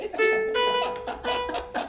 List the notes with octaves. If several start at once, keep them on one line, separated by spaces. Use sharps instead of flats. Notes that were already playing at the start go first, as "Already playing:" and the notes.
A4
B4
B4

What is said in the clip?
isso.